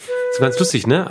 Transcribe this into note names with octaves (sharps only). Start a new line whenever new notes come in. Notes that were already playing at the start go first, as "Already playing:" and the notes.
B4